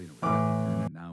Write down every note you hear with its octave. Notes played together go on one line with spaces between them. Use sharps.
A2 E3 D6